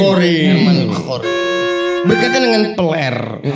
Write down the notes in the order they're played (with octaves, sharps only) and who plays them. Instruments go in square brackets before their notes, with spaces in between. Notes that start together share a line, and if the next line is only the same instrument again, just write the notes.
[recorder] F4 [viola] C#5
[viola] G5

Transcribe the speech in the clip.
goring. Herman goring. Berkaitan dengan peler.